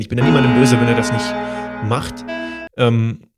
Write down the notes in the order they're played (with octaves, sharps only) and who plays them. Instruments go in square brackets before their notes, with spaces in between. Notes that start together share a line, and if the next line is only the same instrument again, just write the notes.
[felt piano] B1 [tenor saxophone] G#3
[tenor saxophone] E4